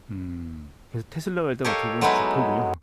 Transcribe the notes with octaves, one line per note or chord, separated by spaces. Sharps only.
G4 A4 A#4 C#5 D#5 F5
F#3 G#3 A3 B3 D#4 E4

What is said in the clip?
음. 그래서 테슬라가 일단 어떻게 보면 주포고요.